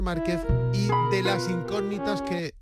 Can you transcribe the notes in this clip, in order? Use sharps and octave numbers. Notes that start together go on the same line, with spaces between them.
E4
B2 A#4
G#4 B5
F4 B4
G4
C#4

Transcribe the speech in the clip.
Márquez y de las incógnitas que